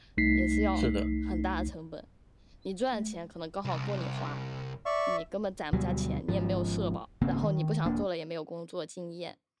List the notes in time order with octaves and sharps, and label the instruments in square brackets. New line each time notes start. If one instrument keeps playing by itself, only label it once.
[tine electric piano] C2 A3 D#4 B6 C7
[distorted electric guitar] C2
[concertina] D5 C#6 [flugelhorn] E5
[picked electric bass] D2 B2 F#3 G3
G#1 G#2 F3
G#1 C#3 A#3 C4
D#3
E1 A#3 D4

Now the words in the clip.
也是要是的，很大的成本。你赚的钱可能刚好够你花，你根本攒不下钱，你也没有社保，然后你不想做了，也没有工作经验，